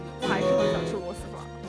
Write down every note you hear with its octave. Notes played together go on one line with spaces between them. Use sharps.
E2 B2 G#3 D#4 B4
C#5
E2 B2 G#3 D#4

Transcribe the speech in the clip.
我还是很想吃螺蛳粉